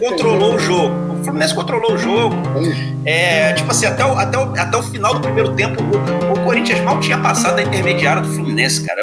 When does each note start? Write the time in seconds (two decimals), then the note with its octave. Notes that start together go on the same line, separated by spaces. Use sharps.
0.22 D#3 G3
0.40 F3 G#3
0.51 F3
0.58 D#3 G3
0.77 D3 F3
1.89 F3 G#3
1.99 G#3
2.02 G3 A#3
2.16 A#2 D3
2.31 D3 F3
2.44 C3 D#3
3.31 G3
3.43 F3
3.56 C3 D#3
3.70 A#2 D3
3.84 G#2 C3
3.97 G#2 C3
5.12 D3
5.23 G#2 C3
5.78 A#2 D3
5.93 C3 D#3
6.07 D3 F3
6.21 F3 G#3
6.35 F3 G#3
6.53 G3 A#3
6.72 F3 G#3
6.90 D#3 G3
7.37 A#3
7.46 F3 G#3
7.64 G#2 C3
7.83 D3 F3
8.02 D#3 G3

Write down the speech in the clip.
controlou o jogo. O Fluminense controlou o jogo. É, tipo assim, até o, até, o, até o final do primeiro tempo, o, o Corinthians mal tinha passado da intermediária do Fluminense, cara.